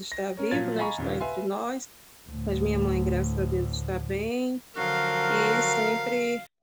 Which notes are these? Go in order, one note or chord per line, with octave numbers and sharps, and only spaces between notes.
A#6
C#4 A#4 C#5
A#2 F3 F#3 F4 G#6 A6
D#5 F5 G#5 A#5 B5 C#6
D#2 A#2 C#3
B4 E5 F5 G#5 C6
D2 A2
D3 F3 F#3 F#4 A#4 F5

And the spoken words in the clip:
está vivo, né, está entre nós, mas minha mãe, graças a Deus, está bem. E sempre,